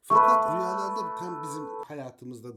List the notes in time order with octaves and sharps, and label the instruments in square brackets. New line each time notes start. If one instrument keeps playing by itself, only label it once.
[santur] A3 A4 B4 [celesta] C#6